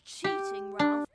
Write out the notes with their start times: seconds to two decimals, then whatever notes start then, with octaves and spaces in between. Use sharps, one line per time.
0.24 G4
0.79 D4